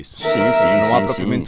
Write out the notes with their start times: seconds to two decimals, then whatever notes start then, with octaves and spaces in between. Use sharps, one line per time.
0.22 A#4 E5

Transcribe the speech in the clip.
isso? Sim, sim. não sim, há propriamente